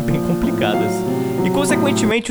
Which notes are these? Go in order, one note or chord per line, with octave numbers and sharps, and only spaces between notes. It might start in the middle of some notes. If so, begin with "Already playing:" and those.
Already playing: A#2
F3
A2
F#3 F5
C3
F#3
A2